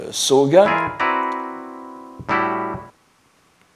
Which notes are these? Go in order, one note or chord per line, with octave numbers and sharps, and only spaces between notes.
E3 E4 F4 G#4 A#4
C4 E4 F#4 B4 D5 A#5
A2 G3 D4 E4 F#4 G4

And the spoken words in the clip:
Soga,